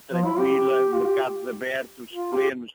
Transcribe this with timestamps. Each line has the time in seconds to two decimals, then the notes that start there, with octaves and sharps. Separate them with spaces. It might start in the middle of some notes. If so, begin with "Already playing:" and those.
0.12 F3
0.25 E4
0.39 G4
0.93 F4
1.06 G4
2.13 F4
2.33 G4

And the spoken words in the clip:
tranquila, mercados abertos, plenos